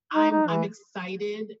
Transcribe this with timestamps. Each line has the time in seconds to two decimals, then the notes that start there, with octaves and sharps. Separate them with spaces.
0.14 D#4
0.31 D#4
0.47 E3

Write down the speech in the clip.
I'm I'm excited,